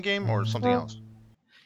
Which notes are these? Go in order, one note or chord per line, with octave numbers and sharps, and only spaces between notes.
A2
B3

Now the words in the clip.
game or something else